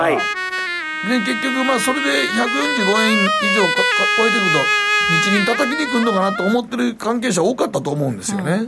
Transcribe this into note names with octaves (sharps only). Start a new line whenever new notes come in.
G#4
F#4
F#4
F4
D#4
F4
F#4
G#4
B4
B4
B4
C#5
D#5
C#5
B4
B4
G#4
F4
G#4
A#4
B4
D#5
D#5
F5